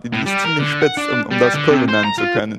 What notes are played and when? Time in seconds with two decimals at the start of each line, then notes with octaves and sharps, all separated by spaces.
0.13 A2
0.26 G3
0.44 A#4
0.59 D3
0.81 F#5
0.97 D4
1.31 G3
1.54 D3
1.71 C3
1.88 C5
2.04 A#5
2.18 F4